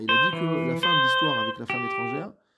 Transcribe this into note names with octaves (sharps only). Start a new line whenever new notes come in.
C5
E3
C5
G4